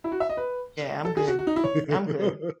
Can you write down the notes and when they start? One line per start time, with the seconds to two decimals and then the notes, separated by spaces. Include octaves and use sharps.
0.04 E4
0.12 F#4
0.20 E5
0.29 D#5
0.37 B4
1.05 A4
1.17 G#4
1.28 F#4
1.39 F#4
1.47 D#4
1.56 E4
1.64 C#5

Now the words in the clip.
Yeah, I'm good. I'm good.